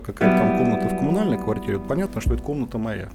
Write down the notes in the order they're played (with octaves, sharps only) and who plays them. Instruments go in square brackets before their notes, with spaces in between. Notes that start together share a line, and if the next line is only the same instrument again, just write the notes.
[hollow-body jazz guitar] F#3 G3 B3 E4